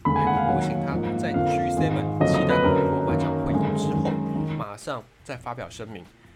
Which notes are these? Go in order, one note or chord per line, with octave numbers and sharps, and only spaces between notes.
F1 D#2 D3 G#3 B5
G#5
F#5
F5
D#2 D#3 F#3 F#5
A#1 G#2 F3 A#3
F2 D3 F3 A#3 F5
G#1 G#2 D#3 G#3
F#1 F2 D3 F#3 D#5
D#5
B4
F#2 D3 F#3 A#4
F#2 D#3 F#3 A#3
G#1 F#2 D3 G#3
F#2 D#3 G#3
D#3